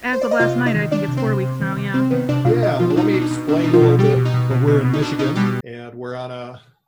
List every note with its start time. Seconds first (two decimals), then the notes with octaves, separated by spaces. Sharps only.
0.13 C5
0.22 D5
0.31 D#5
0.40 C3 F4 F5
0.58 C3
0.66 D#4 D#5
0.74 D#3
0.91 D#3 D4 D5
1.08 C3
1.17 C4 C5
1.26 C3
1.43 C3
1.61 D#3
1.77 C3
1.94 C3 C4 C5
2.11 D#3 B3 B4
2.29 C3 D4 D5
2.45 B2 F4 F5
2.62 B2 D#4 D#5
2.79 B2 F3 F4
2.90 D4
2.96 B2 D#4
3.13 B2 D4
3.22 D#4
3.31 B2
3.48 B2 D4
3.64 B2 D#4
3.73 F3 F4
3.82 B2
3.99 B2 G3 G4
4.16 B2
4.25 D#4
4.34 B2
4.51 B2
4.67 B2
4.85 B2
4.93 D#4
5.02 B2 D4
5.19 B2 D#4
5.36 B2 G3 G4